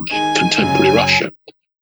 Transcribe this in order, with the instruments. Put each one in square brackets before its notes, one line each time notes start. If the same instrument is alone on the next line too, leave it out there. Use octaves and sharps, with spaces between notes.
[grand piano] D#3 G#3 D#4 [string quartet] G#5
[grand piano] F#2 C#3 F#3 [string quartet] G#5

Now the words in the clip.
in contemporary Russia.